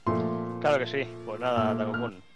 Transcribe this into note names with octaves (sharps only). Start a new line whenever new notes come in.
A#2 F3 A3 C6
A#2 A3 E6
F6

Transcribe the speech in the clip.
Claro que sí. Pues nada, Takokun.